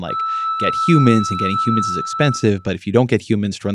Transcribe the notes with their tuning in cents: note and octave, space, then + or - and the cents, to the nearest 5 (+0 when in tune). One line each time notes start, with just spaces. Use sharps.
E6 -5